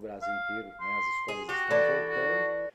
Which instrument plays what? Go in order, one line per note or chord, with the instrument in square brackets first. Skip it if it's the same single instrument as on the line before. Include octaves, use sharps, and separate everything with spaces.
[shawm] F5
C6
[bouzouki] G#4
[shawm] F#4 [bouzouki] G4
[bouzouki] E3 D4 A4
[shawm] F#4